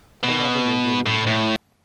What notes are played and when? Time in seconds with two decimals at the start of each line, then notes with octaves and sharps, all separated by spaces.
0.24 B2
1.06 A2
1.27 A2